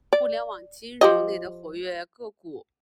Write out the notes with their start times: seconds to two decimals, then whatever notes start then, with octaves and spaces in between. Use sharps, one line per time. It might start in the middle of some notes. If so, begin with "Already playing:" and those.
0.13 D5
1.01 F3 G4 D#5